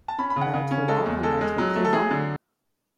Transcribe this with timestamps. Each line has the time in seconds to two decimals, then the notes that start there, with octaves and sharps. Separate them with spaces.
0.08 A5
0.18 C#4 B5
0.30 B5
0.36 C#3
0.41 F#5
0.54 C#3
0.71 C#4
0.88 G#3 A4
1.06 E2
1.23 G#3 A4
1.41 G#3
1.58 F#3
1.75 A3
1.85 A4
1.93 F#3 G#4
2.11 D3